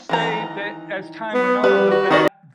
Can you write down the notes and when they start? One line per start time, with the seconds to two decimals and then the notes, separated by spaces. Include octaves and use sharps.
0.09 D#3 E3 A#5
1.34 B3
1.64 G3 B4
1.91 F#4
2.10 D#3 D#4 F#4 D5